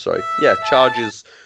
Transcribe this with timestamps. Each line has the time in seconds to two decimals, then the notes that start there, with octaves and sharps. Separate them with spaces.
0.14 E5
0.65 A5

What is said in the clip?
sorry. Yeah, Chargers,